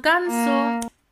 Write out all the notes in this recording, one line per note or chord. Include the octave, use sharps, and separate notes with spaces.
A#3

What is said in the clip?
ganz so,